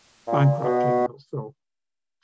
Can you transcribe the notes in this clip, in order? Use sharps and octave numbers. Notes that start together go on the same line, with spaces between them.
A#2
B2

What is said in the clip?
bankrupting yourself.